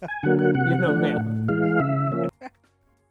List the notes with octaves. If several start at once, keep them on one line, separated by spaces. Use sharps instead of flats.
G#5
D3 F#3 A#3 F#5
F#5
C3 F#5
F3 A3 D4
A2
E3 G#3 F5
C#3 E5
F3 A#3 C#4